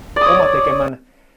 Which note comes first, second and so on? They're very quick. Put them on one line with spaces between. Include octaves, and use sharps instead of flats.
D5 D#6 C#5